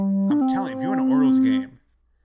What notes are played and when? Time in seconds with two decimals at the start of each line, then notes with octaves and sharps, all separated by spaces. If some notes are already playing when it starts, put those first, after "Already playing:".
Already playing: G3
0.30 D4
0.41 C4